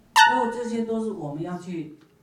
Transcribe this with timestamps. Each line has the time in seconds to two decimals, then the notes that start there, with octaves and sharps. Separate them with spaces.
0.16 A5 A#5 F#6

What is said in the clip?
所有这些都是我们要去